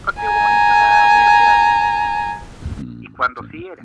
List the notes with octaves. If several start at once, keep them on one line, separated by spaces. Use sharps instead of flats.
G#5 A#5